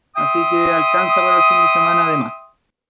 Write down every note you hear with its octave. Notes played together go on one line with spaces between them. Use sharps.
E5 G5 C6 D#6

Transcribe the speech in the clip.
así que alcanza para el fin de semana además.